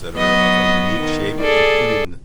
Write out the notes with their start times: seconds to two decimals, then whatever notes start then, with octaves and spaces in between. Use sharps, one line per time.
0.17 F#3 B3 D#5
1.00 D#3
1.40 G#4 A4 D5